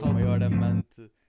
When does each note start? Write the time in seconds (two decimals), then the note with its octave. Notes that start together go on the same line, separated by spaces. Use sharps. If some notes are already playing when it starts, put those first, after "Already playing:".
0.05 G#2 F3 A3 C4
0.51 G#2 F3 A3 C4